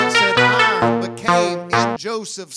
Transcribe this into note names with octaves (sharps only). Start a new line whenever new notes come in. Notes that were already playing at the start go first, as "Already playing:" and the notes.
Already playing: B2 A4
A#4
B2 B4
A4
A#2
F3
A#2